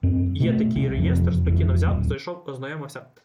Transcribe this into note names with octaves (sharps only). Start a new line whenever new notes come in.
F#2 C4
B2 A3
C2
E1 F2 C3
G#1 F2 E3
D1